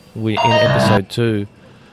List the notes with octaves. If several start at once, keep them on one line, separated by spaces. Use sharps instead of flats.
A#5
D#5
C2
A2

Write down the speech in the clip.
in episode two.